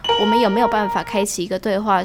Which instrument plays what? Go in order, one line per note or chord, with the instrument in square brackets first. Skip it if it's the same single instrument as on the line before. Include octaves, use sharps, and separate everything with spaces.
[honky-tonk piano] A#4 F#7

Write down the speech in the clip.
我们有没有办法开启一个对话？